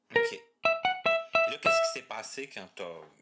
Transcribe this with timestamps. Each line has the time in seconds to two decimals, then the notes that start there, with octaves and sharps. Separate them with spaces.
0.16 A#4
0.65 E5
0.85 F#5
1.06 E5
1.35 E5
1.66 E5